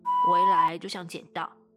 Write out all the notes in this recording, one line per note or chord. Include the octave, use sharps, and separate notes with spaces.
B5